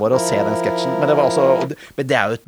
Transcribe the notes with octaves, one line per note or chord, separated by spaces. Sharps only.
F3 E4 A#4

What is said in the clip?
våre å se den sketsjen. Men det, var altså, men det er jo et